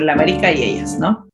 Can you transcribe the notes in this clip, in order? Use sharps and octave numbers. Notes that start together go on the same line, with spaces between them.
D#1 D2 F#4 D5 F5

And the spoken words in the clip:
el América y ellas, ¿no?